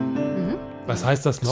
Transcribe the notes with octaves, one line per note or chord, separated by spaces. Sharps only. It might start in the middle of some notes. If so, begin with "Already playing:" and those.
Already playing: A2 C3 A3 C4
D3 D4